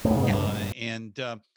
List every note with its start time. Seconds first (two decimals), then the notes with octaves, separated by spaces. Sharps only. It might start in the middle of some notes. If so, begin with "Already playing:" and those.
0.05 A2
0.11 G#2
0.16 C#3
0.22 B2
0.28 G2